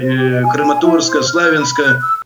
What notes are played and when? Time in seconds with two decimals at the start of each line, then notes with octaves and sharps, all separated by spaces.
0.01 C5
0.16 G4
0.30 D#5
0.43 G#5
0.82 E4
1.06 C5
1.27 F6
1.60 B5
1.84 F#6
2.01 E6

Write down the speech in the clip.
э, Краматорска, Славянска,